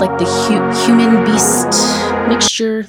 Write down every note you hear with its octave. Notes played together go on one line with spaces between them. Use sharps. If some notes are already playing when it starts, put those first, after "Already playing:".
Already playing: F#2 C#3 F#3 A#3 A#4
F#4
F2 F3 G#3 B3 G#4
A#4
A#4